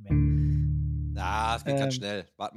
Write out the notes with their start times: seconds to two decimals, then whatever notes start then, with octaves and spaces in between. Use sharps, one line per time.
0.10 D2 A2 D3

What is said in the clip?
mehr. Ja, es geht ähm, ganz schnell. Warte